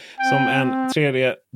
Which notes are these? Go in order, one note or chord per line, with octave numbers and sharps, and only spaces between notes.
C4 G5